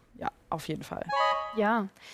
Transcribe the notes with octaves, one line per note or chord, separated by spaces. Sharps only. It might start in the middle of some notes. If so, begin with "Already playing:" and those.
C#5 D#5 G#5 B5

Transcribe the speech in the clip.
Ja, auf jeden Fall. Ja,